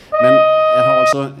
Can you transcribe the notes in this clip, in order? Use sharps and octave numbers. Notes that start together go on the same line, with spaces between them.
D#5